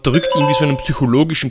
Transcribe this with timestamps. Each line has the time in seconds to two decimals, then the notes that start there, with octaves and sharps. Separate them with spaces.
0.14 C#5
0.23 C5
0.32 B5
0.41 A5